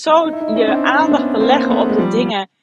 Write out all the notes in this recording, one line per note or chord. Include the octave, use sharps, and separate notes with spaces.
D#4
E4
D#4
E4
C#4 D#4
C4 D4
D4
B3 C#4
A#3 C4
A3 B3
G#3
F3 G3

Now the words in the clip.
zo je aandacht te leggen op de dingen